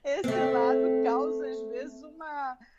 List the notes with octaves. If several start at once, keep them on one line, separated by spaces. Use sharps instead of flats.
A3 C4